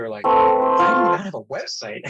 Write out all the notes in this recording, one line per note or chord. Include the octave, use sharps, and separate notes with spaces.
A3 C4 B4
C5
F4